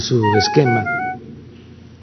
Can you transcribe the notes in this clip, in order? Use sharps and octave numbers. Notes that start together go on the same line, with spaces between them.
A#5
F#5
G#5
F#5
F5
F#5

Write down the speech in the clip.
su esquema